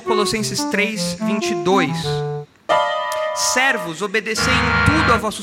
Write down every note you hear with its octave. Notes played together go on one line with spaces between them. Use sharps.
F#4
C3
D4
G3
F3
A3
F4
C4
E3
D3
D5 D#5 F5 A5 B5
D#2 G#2 D#3 E3 G#3 F6